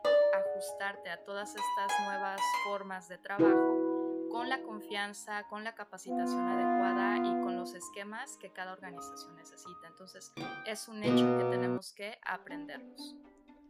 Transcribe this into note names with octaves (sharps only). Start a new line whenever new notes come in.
D5
B5
G#5
B5
C6
E4 F#4 B4
B3 F4
G5 D6
B2 A#3 B3